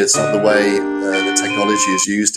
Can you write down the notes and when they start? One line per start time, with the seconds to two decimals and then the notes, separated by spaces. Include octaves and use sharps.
0.14 D3 F#4 D#5 D#6
0.46 A#3 D4 G4
1.12 F#4 A6 D7 G7
1.50 C5 D#7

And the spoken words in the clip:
It's not the way uh, the technology is used.